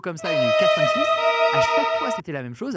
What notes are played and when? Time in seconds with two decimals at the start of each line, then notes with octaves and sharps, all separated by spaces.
0.24 D#5 E5 D#6
1.18 A#4